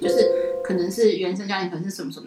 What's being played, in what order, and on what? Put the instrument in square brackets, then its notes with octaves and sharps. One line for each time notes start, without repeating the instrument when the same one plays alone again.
[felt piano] F4 F#4 B4 C5 F5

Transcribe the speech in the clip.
就是可能是原生家庭，可能是什么什么。